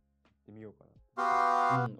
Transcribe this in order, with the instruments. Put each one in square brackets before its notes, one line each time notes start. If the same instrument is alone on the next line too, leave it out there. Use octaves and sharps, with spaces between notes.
[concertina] B3 F#4 G4 F5 C6